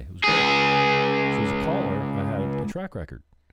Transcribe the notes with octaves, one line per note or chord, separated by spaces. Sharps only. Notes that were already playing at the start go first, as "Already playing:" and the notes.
C#2 G#4